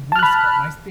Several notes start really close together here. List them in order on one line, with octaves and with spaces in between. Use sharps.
A5 F6 F#6 B5